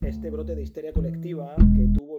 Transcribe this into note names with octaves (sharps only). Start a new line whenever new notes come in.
D2
E3
E1 G#3